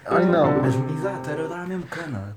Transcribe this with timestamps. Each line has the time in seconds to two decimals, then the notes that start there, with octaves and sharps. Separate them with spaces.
0.11 G3
0.28 G3
0.33 F3
0.44 D3
0.55 C3
0.66 C3